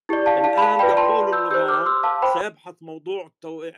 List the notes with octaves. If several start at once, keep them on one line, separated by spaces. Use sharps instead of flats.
E4 G4 D5
F5 A5
F5 A5
B5
F5 A5
F4 B4 D5 G5 B5
A5 C6
E6 G6
G4 C5 E6 G6
D6 F6
C6 E6
F5 A5
C5 G5 B5